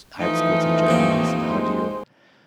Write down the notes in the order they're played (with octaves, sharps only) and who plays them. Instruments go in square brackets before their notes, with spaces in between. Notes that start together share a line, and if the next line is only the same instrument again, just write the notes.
[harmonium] E3 A3 [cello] F3 D#4
[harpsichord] D#2 A#2 C4
[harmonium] G#3 C5